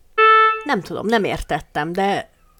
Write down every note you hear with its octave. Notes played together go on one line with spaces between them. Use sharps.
A4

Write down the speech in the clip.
nem tudom, nem értettem, de